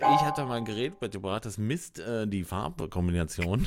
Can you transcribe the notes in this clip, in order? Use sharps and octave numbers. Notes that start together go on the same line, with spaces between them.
C#5 D5 G5 G#5 C6 D6